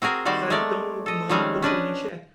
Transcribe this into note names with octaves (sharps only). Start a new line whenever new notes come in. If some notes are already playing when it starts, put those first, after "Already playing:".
C4 F#4 G#4 A#4
D#3 G3 F#4 C5 D5
G#3 A3 A#4 D5
A4 D#5
D#3 F3 G3 G#3 C4 C#4
C#4 D4 B4 D#5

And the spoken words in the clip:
O cara é tão humano quanto a gente é.